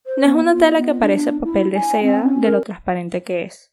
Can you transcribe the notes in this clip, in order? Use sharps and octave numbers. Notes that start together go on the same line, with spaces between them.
C5
B3
F4
D#5
B3
D4
E4
G#5
C4
C#4
A#4